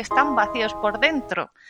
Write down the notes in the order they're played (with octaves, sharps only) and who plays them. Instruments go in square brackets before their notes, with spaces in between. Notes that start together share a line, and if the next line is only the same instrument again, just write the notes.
[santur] E4 G#4 D#5 [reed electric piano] C6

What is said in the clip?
están vacíos por dentro.